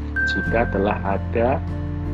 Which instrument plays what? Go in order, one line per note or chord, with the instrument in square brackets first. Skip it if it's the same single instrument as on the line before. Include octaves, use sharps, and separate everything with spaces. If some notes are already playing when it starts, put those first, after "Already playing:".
[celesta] G6